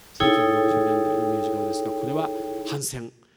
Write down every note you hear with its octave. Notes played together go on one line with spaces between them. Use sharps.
D#4 E4 G#4 A4 C#5 G5